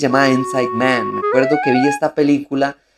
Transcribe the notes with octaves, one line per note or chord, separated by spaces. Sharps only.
F#4
F#4
G#4
B4
E5
F#5
G#5
F#5
G#5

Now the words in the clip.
llamada Inside Man. Me acuerdo que vi esta película